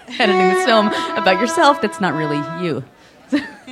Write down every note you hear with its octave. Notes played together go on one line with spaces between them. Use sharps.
F#4
E4
E4